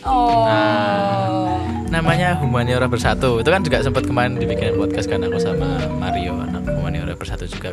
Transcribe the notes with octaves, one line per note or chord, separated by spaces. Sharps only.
D4
A#2 F5
D#4
A#3
F#3
A#2
D#4
F2 F#5
A#3
G#5
F#3
D3 F#5
F2
F#5
A#3
F2
B3
F#3
D#3
F2
B3
F#2 G#4
D4
G#3
F3 A#4
D5
F#2 B4
A#4
D4
D2 B4
A#4
B3
A#4
F3
A#4
D3 B4
D2
D#5
B3
D2 F5
B3
F#3
D3 D5
D2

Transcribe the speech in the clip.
Oh. Nah. namanya Humaniora Bersatu. Itu kan juga sempat kemarin dibikin podcast kan aku sama Mario anak Humaniora Bersatu juga